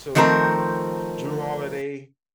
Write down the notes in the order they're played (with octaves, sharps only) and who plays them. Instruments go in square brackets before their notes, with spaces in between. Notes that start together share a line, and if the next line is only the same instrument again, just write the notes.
[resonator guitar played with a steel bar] D#3 F3 A3 C4 A#4 C5